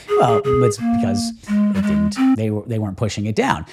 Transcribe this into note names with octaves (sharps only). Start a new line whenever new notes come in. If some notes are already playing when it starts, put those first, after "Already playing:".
G#4
G#4
G#4
A#3
G#3
G3
G#3
C4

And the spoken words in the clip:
Well, it's because they didn't they were they weren't pushing it down.